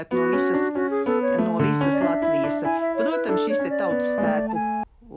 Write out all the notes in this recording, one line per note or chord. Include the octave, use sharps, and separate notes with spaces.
B3 F#4
C#4
D4
C#4 F#4
G#4
B3 A4
C#5
A3
D3
C#4
D5
D4 E5
E4
D4
E4 G#5
E5
C#5
B4
D4 A4
C#5
C#4
D5
B3
G#3
A3
A5
G#5